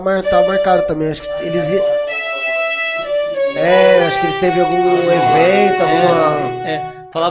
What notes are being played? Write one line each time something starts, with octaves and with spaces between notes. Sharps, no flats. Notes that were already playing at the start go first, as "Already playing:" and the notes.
D5
D5
E5
D5
C#5
B4
G4
F#4